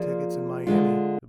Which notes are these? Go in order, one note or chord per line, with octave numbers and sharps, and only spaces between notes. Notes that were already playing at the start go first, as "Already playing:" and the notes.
Already playing: F3 A#3 F4 G#4 D5
D3 G#3 D4 F4